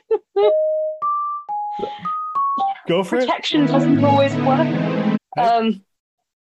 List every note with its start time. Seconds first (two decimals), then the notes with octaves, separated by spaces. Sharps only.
0.43 D#5
1.02 D6
1.49 G#5
2.05 D#6
2.35 C#6
2.60 G5
3.49 D#3 B3 E4
3.91 A2 C#4 C#5
4.26 D3 B3 D#4 E4
4.68 E3 G#3 A3 C4